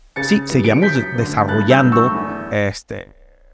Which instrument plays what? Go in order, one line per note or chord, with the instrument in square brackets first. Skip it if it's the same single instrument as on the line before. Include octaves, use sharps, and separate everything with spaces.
[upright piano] C#3 A6 C#7
E3 G3
D7
C#7
F#2 G6 B6
D3 A3
G2 F#6 A6
E6 G6
F#3 A3
C#6 E6
E2